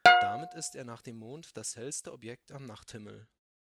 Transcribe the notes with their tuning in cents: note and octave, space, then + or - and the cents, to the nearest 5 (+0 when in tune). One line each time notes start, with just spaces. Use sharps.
F5 +45